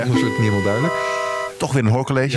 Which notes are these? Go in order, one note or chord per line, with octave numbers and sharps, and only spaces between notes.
C4 E4 G4 A4 B4 B5
D#5 E5 C6